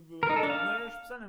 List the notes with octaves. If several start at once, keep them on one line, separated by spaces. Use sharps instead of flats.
A#4
D#4
A4
D4
F5